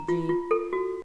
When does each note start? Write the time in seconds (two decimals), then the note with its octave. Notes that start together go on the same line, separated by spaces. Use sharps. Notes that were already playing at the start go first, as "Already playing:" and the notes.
Already playing: A#5
0.08 F4
0.29 F4
0.51 A4
0.73 F#4